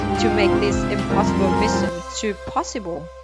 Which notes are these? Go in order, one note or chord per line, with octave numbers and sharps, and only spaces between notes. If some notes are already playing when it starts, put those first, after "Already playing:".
Already playing: G2 D#3 G#3
G4
F4
D#4
F4
C3 D#3 G#3 C5
F2 C#3 G3 A#4
G#4
A#4
C5
A#2 G3